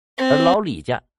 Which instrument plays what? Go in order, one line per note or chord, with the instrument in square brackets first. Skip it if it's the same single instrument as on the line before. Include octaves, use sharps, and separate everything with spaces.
[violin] C4